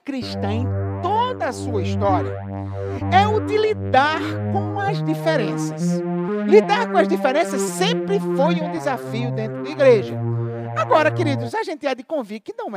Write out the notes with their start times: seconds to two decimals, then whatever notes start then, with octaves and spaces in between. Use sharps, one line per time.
0.22 G2
2.08 G2
3.01 G2
3.95 A#2
4.04 G#2
4.13 G2
4.23 G#2
4.88 D#3
5.80 F3
6.28 G#3
6.64 F3
6.75 G3
7.68 F3
8.61 F3
8.77 C#3
8.92 C3
10.01 A#2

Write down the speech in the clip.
cristã em toda a sua história é o de lidar com as diferenças. Lidar com as diferenças sempre foi um desafio dentro da igreja. Agora, queridos, a gente há de convir que não